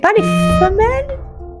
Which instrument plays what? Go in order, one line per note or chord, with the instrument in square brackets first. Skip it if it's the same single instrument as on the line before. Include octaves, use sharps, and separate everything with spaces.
[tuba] F3 [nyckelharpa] D#5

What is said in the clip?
pas les femelles